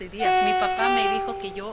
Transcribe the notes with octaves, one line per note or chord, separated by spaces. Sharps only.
F#4
G4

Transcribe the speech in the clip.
ideas. Mi papá me dijo que yo